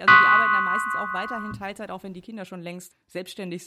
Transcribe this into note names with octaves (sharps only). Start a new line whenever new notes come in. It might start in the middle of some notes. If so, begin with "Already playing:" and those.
C6 C#6 D#6 F#6 B6